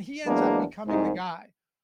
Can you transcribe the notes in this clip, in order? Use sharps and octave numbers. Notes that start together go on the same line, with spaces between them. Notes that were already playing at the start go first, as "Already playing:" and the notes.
E2 F#3 G#3 A#3 D4
C2 G#2